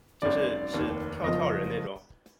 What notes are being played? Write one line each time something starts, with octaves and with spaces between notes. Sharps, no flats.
G#1 F#2 D#3 D5
F1 D#2 D#3
F#1 F2 F3 D#5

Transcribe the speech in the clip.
就是是跳跳人那种？